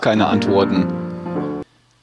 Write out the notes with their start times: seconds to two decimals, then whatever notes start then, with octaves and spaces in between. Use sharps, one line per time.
0.16 G2 G3
0.31 A#2 A#3
0.46 G2 G3
0.60 G2 G3
0.75 F2 F3
1.26 F3
1.35 D2 D3